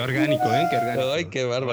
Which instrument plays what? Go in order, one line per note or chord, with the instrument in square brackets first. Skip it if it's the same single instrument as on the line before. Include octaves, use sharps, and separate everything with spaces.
[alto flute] D#4
D#5
F#5
F5